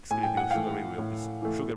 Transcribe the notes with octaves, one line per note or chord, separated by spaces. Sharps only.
A2 G#5
G5
F#5
E3 A3 F5 G5
A2
E3 A3